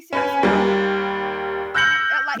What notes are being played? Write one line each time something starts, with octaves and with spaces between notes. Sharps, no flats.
C#4 B4 G#5
D#2 G3 A#3
E6 F#6 G6 A#6 C#7 F#7